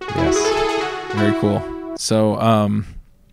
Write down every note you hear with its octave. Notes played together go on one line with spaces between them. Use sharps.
F#4
G#4
E4
F#4
G#4
A4
G#4
A4
G#4
F#4
F#4
E4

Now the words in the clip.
yes. Very cool. So, um,